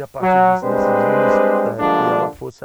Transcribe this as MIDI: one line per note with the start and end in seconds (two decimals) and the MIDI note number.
0.21 0.54 54
0.63 1.69 55
0.63 1.69 56
0.63 1.69 60
0.63 1.69 62
0.63 1.69 71
0.63 1.69 72
1.80 2.25 50
1.80 2.25 53
1.80 2.25 55
1.80 2.25 56
1.80 2.25 58
1.80 2.25 62